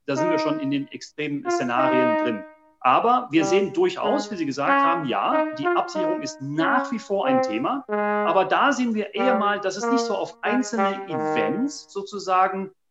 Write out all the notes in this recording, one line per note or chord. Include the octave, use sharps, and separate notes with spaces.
D#4
F4
D#4
G3
G#3
C#4
D#4
F4
D#4
C#4
C4
G#3
G3
A#3
G#3
G3
D#3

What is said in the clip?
da sind wir schon in den extremen Szenarien drin. Aber wir sehen durchaus, wie Sie gesagt haben, ja, die Absicherung ist nach wie vor ein Thema. Aber da sehen wir eher mal, dass es nicht so auf einzelne Events sozusagen,